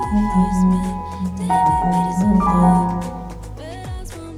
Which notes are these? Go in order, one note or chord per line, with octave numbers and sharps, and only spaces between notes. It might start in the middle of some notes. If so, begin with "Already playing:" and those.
Already playing: G#5 B5
G#3
F#3
F#3
F#3
F3
F#5 A#5
D#3
F3 F#5 A#5
F#3
G#3
F#3
D6
F3 G#5 B5
F#5 A#5